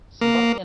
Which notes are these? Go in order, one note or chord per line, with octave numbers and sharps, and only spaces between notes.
A#3